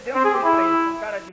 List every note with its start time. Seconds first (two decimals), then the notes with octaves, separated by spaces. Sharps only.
0.14 C4
0.24 G#4
0.34 G4
0.44 E4